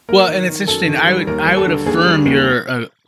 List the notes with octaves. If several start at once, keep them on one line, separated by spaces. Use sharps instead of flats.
A#3 A#4
D#3
D#3
F#2 A4
D#3
G3
D#2 A#4
G3
A4
D3
D#2 G#4
G3
D#2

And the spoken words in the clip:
Well, and it's interesting. I would I would affirm you're a,